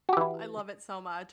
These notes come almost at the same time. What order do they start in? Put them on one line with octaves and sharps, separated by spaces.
F#4 G4 E3 E4